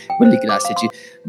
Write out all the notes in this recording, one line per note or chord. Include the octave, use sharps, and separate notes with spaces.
G5
C5
D6
F5
C6